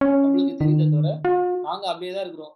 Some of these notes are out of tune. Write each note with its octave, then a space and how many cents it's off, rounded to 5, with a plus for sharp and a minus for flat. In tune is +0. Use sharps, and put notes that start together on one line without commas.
C#4 +0
D#3 -40
F4 +45